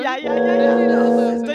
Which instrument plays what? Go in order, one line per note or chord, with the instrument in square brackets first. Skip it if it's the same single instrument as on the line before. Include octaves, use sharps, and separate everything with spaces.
[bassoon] E2 [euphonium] A#3 [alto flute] C#5